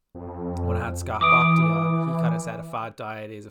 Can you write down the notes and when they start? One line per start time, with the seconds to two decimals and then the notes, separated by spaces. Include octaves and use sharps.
0.15 F2
1.21 E3 D6 D#6 D7